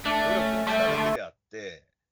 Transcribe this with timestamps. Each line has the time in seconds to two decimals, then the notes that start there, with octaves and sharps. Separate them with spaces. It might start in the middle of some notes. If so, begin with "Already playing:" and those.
0.05 A3 D4
0.37 C#4
0.67 G3 A3
0.87 D3
0.98 A3